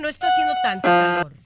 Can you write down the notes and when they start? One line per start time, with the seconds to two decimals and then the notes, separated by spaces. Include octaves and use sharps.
0.22 F#5
0.83 F3